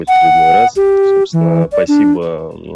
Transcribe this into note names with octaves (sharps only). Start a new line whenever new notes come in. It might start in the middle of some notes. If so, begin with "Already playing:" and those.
F#5
G4
E3
D5
D4